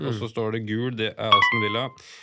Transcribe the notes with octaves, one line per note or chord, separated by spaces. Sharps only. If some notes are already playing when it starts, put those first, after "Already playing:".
C#6
B5
C6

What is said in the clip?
Og så står det gul, det er Aston Villa.